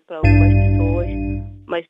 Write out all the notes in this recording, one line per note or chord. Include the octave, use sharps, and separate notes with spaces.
A1 G2 D4 D#7